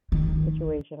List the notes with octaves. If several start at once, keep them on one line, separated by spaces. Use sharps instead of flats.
D#3